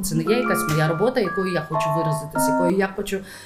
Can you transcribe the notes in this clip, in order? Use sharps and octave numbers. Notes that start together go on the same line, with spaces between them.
A3 F4 G#4 E6 F6
D6 F6 D7
D6 G#6
E5 A5 C6 C#6
C4 D#5 A#5 F6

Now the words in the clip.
Це не є якась моя робота, якою я хочу виразитись, якою я хочу